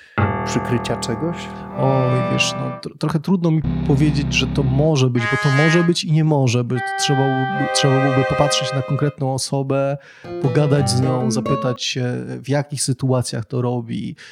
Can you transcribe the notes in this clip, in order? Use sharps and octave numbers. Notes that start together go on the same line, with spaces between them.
D#1
B2 E3 G3
C2 E3 B3
G#3
G4
C5 D#5
F3
E3
G2
D#3
A3
C#5